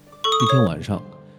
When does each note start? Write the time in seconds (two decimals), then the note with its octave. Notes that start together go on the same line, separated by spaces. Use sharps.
0.24 A4 C#6
0.32 D#6
0.40 C#6
0.47 D#6
0.50 C#5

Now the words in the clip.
一天晚上，